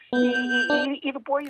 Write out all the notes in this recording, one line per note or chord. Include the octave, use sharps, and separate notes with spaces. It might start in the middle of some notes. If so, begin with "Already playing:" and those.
B3 G6
G6
G6
D4 G6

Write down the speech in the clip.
E, e, e depois.